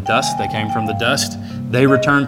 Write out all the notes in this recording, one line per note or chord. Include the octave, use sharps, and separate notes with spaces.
C3 D#3 G3 A#3 G5
G#5
G5
G#2 F3 A#3 G#5
G5
F5
G2 G3 A#3
C3 G3 A#3
D#5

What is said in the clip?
dust, they came from the dust. They returned